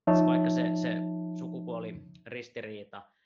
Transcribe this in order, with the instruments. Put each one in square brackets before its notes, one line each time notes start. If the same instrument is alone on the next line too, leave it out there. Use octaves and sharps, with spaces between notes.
[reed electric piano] F3 D#4 C#5 E5 A5